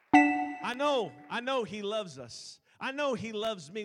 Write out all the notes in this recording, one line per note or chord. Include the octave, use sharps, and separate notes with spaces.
D4 F#5 B6 E7